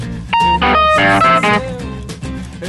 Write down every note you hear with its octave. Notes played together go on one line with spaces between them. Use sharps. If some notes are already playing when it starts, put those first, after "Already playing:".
A#5
G3 B3
D#5
G2
C5 E5
G#3